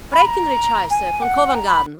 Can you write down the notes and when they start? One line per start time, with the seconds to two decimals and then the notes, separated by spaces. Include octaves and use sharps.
0.13 B5
0.25 A#5
0.90 G#5
1.22 F#5
1.55 A#5
1.67 B5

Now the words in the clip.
Breckenridge heißt er, von Covent Garden.